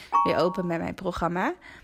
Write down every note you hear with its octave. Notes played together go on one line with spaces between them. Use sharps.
G#5 A#5 C#6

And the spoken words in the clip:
weer open met mijn programma.